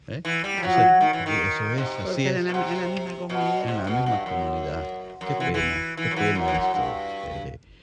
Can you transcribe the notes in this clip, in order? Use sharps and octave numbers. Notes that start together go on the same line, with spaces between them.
E3
G3
F#3
D#3
E3
D#3
C3
B2
C3
B2
C3
B2
G2
F#2
F#2
E3
E3
E3
F#2
E3
F#2
E3
F#2
G2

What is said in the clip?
¿eh? A lo mejor. Eso es, así En, la, misma comunidad. En la misma comunidad. Qué pena, qué pena esto, eh,